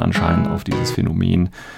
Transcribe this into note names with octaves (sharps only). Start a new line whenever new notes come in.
E3 G#3
B2 D#3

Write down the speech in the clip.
anscheinend auf dieses Phänomen